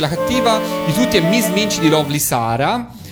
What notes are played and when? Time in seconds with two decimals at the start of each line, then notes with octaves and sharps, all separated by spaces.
0.14 F3 A3 D4 C5
0.32 C5
0.50 C5
0.68 C#5
0.94 D#5
1.22 E5
1.41 E5
1.49 D#5
1.76 A4